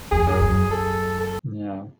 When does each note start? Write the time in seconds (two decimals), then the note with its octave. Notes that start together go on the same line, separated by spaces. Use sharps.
0.11 F2 G#4
0.27 F#2
0.41 F#2
0.71 A4
1.20 A4